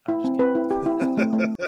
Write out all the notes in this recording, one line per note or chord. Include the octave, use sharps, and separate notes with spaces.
E4
C4
C4 B4
E4
G4
E4
C4
A3
A3